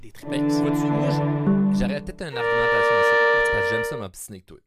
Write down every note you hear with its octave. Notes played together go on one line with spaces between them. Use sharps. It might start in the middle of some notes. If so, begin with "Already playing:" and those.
D3 E3 D4
G3
A#4 D5